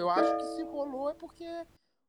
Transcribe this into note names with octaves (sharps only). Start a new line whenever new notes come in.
E4 A4 D5 D#5 F5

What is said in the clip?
Eu acho que se rolou é porque